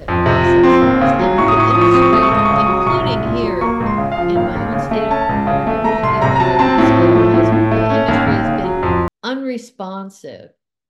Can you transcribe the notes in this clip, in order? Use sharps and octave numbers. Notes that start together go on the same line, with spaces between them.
F2
C3
F3
C4 C6
D#2
C#3
F#3
A2 C#6
D#6
A2 C#6
F3 D#6
C#6
C4 D#6
C#6
A3 D#6
C#6
C#2 D#6
C#6
C#3
D#6
F#3 C#6
D#6
C2 C#6
C2
A#2
F#3
A#3 C#6
C#2
C6
C#3
F5
F3
D#2 F5
D#2
C#3
A3
C#4 A5
C#2
C#3
A3
A3 A#5
C2 C6
C3 A#5
A#5
F#3 A5
C4 A5
A2
F3
A3
A2
A2
A3
C#4
D#2
D#2
C#3
F#3
F2